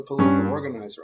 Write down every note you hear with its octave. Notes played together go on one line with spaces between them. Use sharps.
G2 C#4